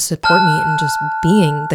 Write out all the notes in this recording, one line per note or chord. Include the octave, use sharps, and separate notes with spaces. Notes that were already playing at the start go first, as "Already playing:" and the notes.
A5 F6 F#6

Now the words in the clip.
support me in just being the